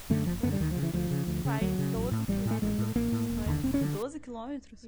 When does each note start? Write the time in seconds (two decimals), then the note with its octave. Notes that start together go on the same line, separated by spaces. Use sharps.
0.10 F#2 D3 A3
0.26 F#1 F3
0.43 F#2 D3 B3
0.53 G3
0.60 D2 D#3
0.71 F3
0.77 C#3
0.82 E3
0.93 D2 F3
1.11 C#3
1.27 D2
1.45 C#3
1.61 D2 F#3
1.78 C#3
1.95 A1
2.12 A2
2.28 A1 G3
2.46 A2
2.51 A3
2.62 A1 G#3
2.78 A2
2.96 A1 A#3
3.12 A2
3.30 E1
3.46 D#2 D3
3.63 E1 C4
3.74 C#4
3.81 D3